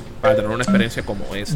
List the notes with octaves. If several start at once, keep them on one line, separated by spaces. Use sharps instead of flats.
C5
G3